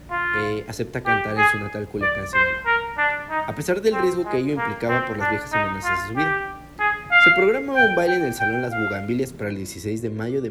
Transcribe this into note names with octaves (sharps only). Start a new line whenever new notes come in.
F4
G4
G#4
D5
C5
A#4
D4
D#4
C4
G#3
A#3
C4
D4
D#4
F4
G4
G#4
F5
G5
G5
G5
F5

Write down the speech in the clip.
eh, acepta cantar en su natal Culiacán, Sinaloa. A pesar del riesgo que ello implicaba por las viejas amenazas de su vida. Se programa un baile en el Salón Las Bugambilias para el 16 de mayo de